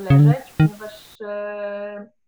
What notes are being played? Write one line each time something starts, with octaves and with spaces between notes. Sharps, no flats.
C#3
D3
D#3